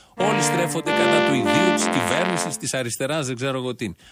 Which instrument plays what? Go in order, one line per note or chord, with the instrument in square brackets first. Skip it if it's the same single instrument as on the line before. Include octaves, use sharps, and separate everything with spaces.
[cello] D3 [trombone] A#3
[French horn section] G2 F4 [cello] A3 [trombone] D4
[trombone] D4
F2